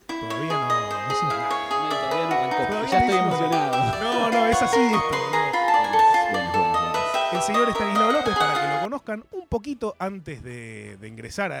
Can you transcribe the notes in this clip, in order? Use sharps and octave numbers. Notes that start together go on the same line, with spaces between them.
E4
C#5
G#4
D#5
C5
G#4
E4 F5
C#5
G#4
D5 E5
B4
F#4
D#4
B4
F#4
D#5
B4
G4
G4 E5
D5
B4
F4 F5
C#5 F#5
A#4 C6
D#5 C#6
B4 C6
G#4 A#5
F4 B5
A5
D5
G#5
A4
A5
F4
D5
A4
D#5
B4 E5
G4 E5
G4 E5
C#5 D#5
A#4 E5
D#5 F5
C5 F#5
G#5
G#4 F#5
F4 F5